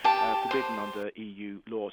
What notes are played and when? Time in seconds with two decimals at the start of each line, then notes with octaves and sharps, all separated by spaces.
0.04 G4 A5
0.51 C5